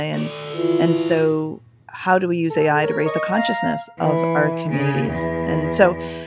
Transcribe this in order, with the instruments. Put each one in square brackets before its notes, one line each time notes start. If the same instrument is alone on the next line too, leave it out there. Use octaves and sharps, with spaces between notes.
[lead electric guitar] F#4 D5 [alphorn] A4
[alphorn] E3 [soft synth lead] F4
[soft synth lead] A4
[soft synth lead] A#4 [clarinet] C#5
[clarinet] D#5 [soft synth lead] C#6
[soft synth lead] F5 [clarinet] A#5
[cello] E3
C#3
E2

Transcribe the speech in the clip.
and and so how do we use AI to raise the consciousness of our communities? And so